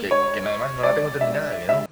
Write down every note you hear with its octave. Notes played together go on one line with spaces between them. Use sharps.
C#5
D5
E5
E5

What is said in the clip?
Que, que nada más no la tengo terminada, que no.